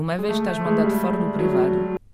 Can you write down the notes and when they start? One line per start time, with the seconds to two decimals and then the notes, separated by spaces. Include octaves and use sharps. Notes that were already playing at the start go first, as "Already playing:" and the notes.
0.19 G#3
0.29 A3
0.47 A3
0.65 G#3
0.84 G3
1.39 F#3